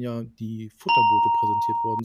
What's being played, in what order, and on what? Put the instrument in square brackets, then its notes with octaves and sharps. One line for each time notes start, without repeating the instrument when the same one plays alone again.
[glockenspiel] A#5